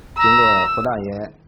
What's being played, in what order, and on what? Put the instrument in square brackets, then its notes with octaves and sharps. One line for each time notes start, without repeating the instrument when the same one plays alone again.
[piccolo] A#5 [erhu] E6